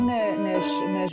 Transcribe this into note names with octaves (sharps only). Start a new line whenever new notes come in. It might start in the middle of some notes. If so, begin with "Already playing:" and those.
Already playing: B4
D#4
D4 B4